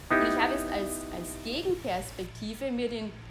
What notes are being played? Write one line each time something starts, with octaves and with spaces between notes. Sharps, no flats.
B3 D#4 E4 G4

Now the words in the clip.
Und ich habe jetzt als, als Gegenperspektive mir den,